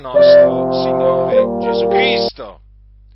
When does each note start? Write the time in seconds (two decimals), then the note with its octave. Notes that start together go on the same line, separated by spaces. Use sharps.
0.15 C3 F3 C4 D5
1.02 C5
1.32 A#2 G3 A#3 C5
1.62 A#4
1.90 G4